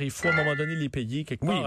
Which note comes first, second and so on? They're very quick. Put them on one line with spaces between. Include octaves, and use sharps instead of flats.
B6 F6 C7 A6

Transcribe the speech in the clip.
Il faut à un moment donné les payer quelque part.